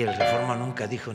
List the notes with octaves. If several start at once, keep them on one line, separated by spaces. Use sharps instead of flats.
F#5
B2 F#3 D5 F5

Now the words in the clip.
el Reforma nunca dijo